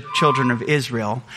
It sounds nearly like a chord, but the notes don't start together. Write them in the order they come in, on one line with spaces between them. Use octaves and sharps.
D6 B5 C6